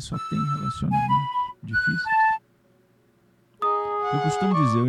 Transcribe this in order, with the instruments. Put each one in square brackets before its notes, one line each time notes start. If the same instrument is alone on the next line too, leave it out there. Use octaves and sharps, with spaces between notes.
[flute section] E6
G#5
B5
F#6
A5
[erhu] D#4 [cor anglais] G#4 [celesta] D#6
[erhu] F#5
[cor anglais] D5 [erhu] C#6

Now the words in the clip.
só tem relacionamentos difíceis? Eu costumo dizer, o